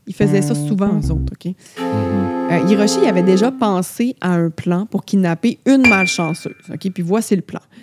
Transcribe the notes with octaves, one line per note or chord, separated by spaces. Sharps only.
D3
G#3
C2
F3 C4 G#4 A4
D7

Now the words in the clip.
Il faisait ça souvent aux autres, OK? Mhm. Euh, Hiroshi avait déjà pensé à un plan pour kidnapper une malchanceuse. OK? Puis voici le plan.